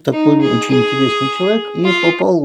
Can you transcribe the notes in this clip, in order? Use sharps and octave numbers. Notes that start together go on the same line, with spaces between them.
D#4
G#4
G#4
F4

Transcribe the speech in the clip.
такой такой очень интересный человек, и попал